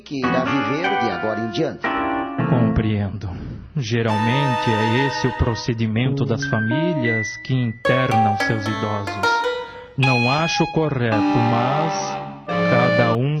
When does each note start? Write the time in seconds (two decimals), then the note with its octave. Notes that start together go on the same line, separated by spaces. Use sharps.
0.23 F2 E3 B3 C#4 F#4
0.46 C#4 D4 G#4
0.84 G4 B4 F#5 G5
1.12 F4
1.84 C#4 D4 E4 F4 G4 A#4
2.38 C3 E3 A3 A#3
4.08 D#4 B4 A5 A#5
6.06 C#3
6.42 G6
6.71 D#4
7.05 B6
7.85 C#5
8.11 G4
8.40 C#4
8.66 A3
9.07 F4
9.23 A#4
9.44 B4
10.04 G#5
11.12 C#2 G3 D4 G#5
12.49 G#2 F3 G#4 C5 D5